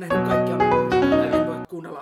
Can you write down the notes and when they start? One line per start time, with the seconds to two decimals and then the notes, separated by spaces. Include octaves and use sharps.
0.10 B2 C#5
0.15 F#3
0.31 D#5
0.60 G#4
0.71 B4
0.92 F#4
1.02 C#4
1.12 D#4
1.33 D#4